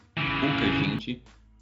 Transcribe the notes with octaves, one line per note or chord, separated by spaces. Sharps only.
C#3 E3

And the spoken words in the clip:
que pouca gente